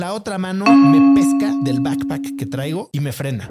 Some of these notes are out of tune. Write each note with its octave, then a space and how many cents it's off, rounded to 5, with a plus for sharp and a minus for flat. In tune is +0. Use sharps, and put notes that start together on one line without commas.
C#4 +0 F5 -15